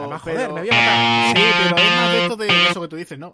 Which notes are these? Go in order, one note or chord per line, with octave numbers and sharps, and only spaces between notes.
A#2
F3
F3
F3